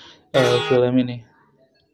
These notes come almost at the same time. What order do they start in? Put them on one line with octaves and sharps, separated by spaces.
D#3 G#4 G#3